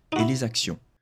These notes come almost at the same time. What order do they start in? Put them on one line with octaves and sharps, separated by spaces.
D#4 F#4 E4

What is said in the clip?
et les actions,